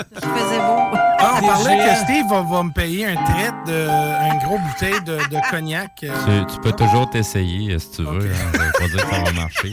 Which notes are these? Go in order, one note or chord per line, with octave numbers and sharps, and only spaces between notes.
C3 D#3 G3
D5
F5
G5
F5
G5
G#5
G5
F5
G5
D3 G#3 C4 D#4 G#5
G5
G5
C3 D#3 G#3
G#5
G2 D#3 A#3 D4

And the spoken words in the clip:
Qui faisait beau. Ah, on parlait que Steve va, va me payer un trait de un gros bouteille de, de cognac. euh, Tu, tu peux ça. toujours t'essayer si tu veux. Hein, ça veut pas dire que ça va marcher.